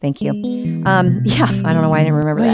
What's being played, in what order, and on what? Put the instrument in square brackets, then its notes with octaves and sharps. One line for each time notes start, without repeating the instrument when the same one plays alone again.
[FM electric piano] G#3
B3
E3
C3
B2
B2
G3
A#3
D3